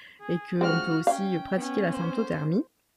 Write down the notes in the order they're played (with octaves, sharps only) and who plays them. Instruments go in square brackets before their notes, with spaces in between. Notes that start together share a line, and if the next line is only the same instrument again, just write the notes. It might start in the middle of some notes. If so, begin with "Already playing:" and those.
[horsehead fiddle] G#4
[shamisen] G#3 C4 D4 [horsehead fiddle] F4 F#5 [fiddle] F#4 F6
[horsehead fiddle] C#4 [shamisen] F5 [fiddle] G5
[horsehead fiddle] B3 C#4
[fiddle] C5